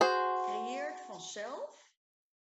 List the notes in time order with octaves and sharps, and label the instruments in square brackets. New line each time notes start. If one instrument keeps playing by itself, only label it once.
[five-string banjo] F#4 G#4 C5